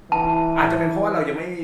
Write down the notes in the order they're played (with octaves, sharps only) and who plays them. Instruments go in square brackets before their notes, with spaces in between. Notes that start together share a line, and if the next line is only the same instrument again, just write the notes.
[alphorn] E3 [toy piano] A5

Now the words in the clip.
อาจจะเป็นเพราะว่าเรายังไม่